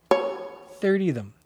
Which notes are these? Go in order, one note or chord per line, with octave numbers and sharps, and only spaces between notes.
C#5